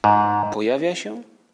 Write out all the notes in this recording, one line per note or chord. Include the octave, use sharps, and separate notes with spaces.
G#2